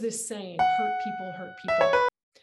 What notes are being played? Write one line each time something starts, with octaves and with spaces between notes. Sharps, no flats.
F#5
E5
C#5
B4